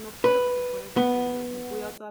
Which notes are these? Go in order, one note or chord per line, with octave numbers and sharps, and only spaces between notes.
B4
B3